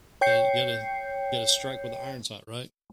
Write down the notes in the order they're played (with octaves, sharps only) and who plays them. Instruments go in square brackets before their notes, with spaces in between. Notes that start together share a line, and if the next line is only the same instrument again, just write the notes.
[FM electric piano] C#5 G5 G6 C7 C#7